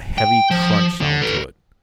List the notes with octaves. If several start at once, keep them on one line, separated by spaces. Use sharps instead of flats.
G5
F3
D3
A4 B4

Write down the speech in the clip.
heavy crunch sound to it.